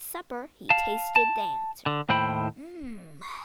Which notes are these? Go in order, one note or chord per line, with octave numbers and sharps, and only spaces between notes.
F5 A5
A5
D3
D#2 A2 E4 C5 G5 B5